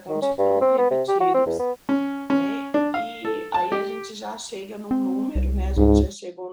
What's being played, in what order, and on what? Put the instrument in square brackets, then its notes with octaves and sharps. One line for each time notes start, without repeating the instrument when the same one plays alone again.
[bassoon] D#3
C#4
G2
C4
B3
C3
G4
F#4
C4
E2
B3
[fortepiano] C#4
C#4
D4
F5
A4
A5
G4
[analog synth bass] C4
C2
[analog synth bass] C#2 [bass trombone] G#2